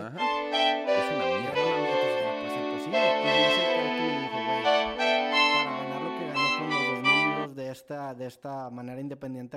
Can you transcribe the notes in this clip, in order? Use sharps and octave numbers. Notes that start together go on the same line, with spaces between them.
B3 D4 A4 A5 C6
E5 G5
C4 G4 B4 D5
C5
D4 F#4 A4 B4
C5
A3 D4 F#4
A3 D4 F#4 A4 C5 E5
C5 E5
B3 E4 A4
A3 E4 A4
D5 F#5
B3 D4 A4 E5 G5
C6 E6
A3 C4 F#4
B3 D4 G4 C6 E6
B5 D6
A3 D4 G4 B5 D6